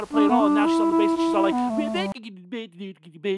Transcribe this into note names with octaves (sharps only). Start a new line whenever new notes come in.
D4
B3
D4
E4
E4
E4
E4
B3
A3
G3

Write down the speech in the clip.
to play at all, and now she's on the bass, and she's all like, and